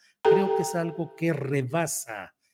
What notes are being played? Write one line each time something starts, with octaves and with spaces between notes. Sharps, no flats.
G4 A4 G5 A#5